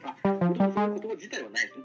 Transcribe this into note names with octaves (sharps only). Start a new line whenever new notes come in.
G3
F3
G3
G#3